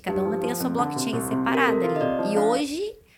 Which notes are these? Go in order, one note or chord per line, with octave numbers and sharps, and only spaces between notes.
G2 G4
F3
F3
F2
D3
C3
C2
C3
C3
A#4
C3 A4
F4
D#5
C3 D5
F3
D4 F5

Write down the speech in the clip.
Cada uma tem a sua blockchain separada ali. E hoje,